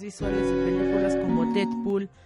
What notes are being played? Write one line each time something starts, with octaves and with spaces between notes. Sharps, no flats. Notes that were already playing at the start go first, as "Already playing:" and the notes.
F1 D#3 C#4 F#4 B4
D5
A#3 B3 A#5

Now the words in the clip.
visuales de películas como Deadpool,